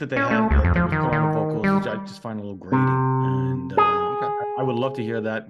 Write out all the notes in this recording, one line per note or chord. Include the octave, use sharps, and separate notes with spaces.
C#4
A3
C#2
F2
F3
D#3
D#3
G3
C3
G#4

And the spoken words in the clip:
that they had that, that was put on the vocals is I just find a little grating, and uh, Okay. I, I would love to hear that